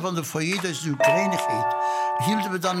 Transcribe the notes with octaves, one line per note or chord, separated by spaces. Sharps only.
F#4 D5 E5 A5 A#5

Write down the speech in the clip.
van de foyer, dat is een hielden we dan